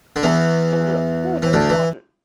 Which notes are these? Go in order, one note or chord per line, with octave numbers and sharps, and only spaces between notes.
D3
E2 E3
E3
D2 D3
E3